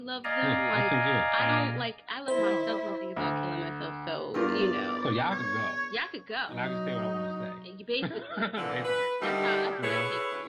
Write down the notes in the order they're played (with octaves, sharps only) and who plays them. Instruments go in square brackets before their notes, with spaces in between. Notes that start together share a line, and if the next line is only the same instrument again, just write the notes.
[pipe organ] D5 D#5 F5 G#5 A#5
[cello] E4 [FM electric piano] C5
[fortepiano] D2
[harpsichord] E2 [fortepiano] G2 F4 A#4 [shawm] D5
[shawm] C#5
[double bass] F#3 D#4
[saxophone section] F2 A#2 D3 E3
B4
D2 A2 D#3 G3
E4 G#4 A4 B4 C#5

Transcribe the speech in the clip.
loves them? Yeah, I think, yeah, I don't like. I love No, myself no, and no. I think about killing myself. So you know, So y'all can go, y'all could go. and I can say what I want to say. And you basically, Basically, that's how. That's You what know? I take from